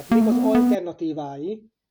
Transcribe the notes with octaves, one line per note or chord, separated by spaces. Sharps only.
A#3
A3
B3
C4
B3